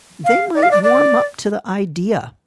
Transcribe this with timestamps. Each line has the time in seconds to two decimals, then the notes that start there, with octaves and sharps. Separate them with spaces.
0.25 F5
0.54 D5
0.62 F5
0.71 D5
0.83 D5